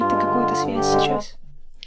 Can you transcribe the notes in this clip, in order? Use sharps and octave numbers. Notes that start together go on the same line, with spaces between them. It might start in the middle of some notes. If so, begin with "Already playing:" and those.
Already playing: G2 F4
G#3
D3
G2
G2
D3 G4
G#3
G#3